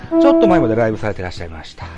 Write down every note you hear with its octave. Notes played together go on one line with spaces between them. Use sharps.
E4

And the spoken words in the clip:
ちょっと前までライブされていらっしゃいました。